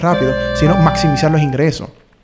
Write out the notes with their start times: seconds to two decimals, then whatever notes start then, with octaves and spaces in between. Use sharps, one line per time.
0.12 B1 G#3 C5 D5
0.66 G3 G5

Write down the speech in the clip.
rápido, sino maximizar los ingresos.